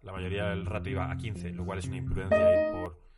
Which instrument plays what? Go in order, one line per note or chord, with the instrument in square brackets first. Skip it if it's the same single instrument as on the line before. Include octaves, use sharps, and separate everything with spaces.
[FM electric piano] F2
F3
F2
C3
F2
F3
F2
C3
F2
[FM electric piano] A3 [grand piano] D#5
[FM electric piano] D#4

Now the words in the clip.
La mayoría del rato iba a 15, lo cual es una imprudencia ir por